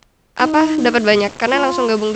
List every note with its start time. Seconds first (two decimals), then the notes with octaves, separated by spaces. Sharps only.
0.40 D#4
1.52 F4